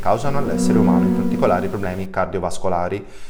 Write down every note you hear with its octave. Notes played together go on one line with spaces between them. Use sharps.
F#3 A#3 B3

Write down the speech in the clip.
causano all'essere umano, in particolare i problemi cardiovascolari.